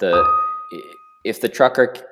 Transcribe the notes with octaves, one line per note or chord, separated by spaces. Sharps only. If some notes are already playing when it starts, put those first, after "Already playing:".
D#6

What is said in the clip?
The if the trucker